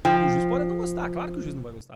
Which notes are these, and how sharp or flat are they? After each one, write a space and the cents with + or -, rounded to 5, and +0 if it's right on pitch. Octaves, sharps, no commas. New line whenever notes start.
F3 +0 G5 +10